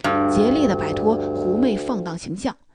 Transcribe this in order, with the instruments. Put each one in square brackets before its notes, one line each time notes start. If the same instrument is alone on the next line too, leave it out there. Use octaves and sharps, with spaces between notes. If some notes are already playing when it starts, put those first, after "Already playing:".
[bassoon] D2 [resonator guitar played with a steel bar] G2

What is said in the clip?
竭力的摆脱狐媚放荡形象。